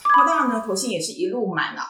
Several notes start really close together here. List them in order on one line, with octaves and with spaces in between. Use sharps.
D6 G#6 B5 D#6